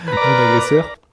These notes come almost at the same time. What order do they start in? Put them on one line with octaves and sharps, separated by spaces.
B4 A#5 D5 A#4